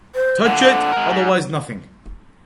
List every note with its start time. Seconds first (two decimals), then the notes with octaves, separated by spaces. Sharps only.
0.15 C5
0.45 A#2 D3 F#5
0.92 G#3 A#4
1.11 G#2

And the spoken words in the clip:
Touch it, otherwise nothing.